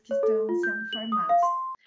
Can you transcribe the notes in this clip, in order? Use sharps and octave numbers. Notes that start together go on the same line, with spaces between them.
C#5
A4
F4
G6
F#7
D#6
F5
C6